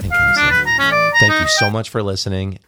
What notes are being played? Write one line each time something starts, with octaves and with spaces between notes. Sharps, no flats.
F5
D4
B4
A#5
C#4
D5
A#5
D#4
D#5
G5